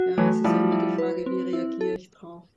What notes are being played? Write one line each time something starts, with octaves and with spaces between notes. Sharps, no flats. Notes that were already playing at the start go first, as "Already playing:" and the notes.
Already playing: F#4
E3 F#3 A3
F3 G3 E4
E4
B4
C4
E4
A4